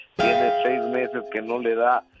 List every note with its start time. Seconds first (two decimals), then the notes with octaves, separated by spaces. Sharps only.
0.19 G#4 E5 F5 G5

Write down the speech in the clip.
tiene seis meses que no le da